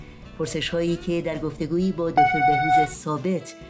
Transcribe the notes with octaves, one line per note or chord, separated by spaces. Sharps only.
F#5